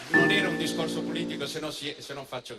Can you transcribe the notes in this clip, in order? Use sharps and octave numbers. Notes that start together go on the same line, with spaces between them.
A#1 D#3 G3 A6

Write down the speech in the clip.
non era un discorso politico, se non, si, se non faccio,